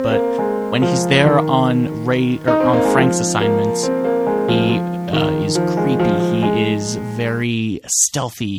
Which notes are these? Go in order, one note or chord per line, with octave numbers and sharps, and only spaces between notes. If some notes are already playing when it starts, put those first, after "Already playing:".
Already playing: C4
A#3
G#3
F3
D#3
D#4
C4
A#3
G#3
F3
A#3
C4
A#3
G#3
F3
F3
D#3
F3
G#3
F3
F3
G#3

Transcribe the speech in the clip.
But when he's there on Ray or on Frank's assignments, he uh, is creepy. He is very stealthy.